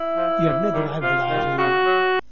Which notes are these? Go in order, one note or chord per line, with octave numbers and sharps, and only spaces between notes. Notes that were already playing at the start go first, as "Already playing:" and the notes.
Already playing: E4
F3
C3
D#3 G3
C3 F4
D#3 G3
C#3 F#4
F#3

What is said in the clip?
يرند العبد العاجية